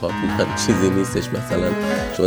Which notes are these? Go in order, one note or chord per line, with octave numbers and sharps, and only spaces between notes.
G#2
F#2
G#2
B2
G#3
G#3
C#4
B3